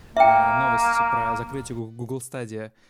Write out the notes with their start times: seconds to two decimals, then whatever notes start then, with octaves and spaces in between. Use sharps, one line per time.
0.17 A#3 E5 G5